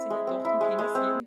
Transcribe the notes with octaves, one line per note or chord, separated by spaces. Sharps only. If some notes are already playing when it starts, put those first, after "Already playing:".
Already playing: C4 E4
G#3
C4
E4
G#3
G#3
C4